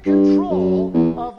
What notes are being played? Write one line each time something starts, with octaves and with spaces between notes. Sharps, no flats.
G2
F#2
E2